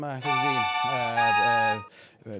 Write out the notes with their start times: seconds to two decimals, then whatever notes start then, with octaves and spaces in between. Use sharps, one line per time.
0.22 F#5 A5 D6
1.17 G#5 A#5 D#6